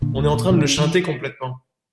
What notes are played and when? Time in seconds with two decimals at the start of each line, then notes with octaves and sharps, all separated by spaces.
0.02 A#2 D3
0.16 D2
0.34 A#2
0.50 B2 D3 F3 G#3
0.64 C#4
0.77 E3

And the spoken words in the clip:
On est en train de le chanter complètement.